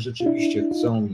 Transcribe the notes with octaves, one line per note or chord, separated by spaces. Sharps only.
F4
D4 E4
D#4 F4